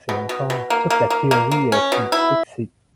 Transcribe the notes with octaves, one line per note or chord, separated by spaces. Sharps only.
B2
B2
B2
A#3
A#3
A#3
A#3
A#3
C#4
B2
E4